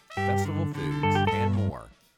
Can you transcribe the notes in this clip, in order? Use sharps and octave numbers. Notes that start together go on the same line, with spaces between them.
G2 G4
D3
D3
G2 A4
G4
G2 A4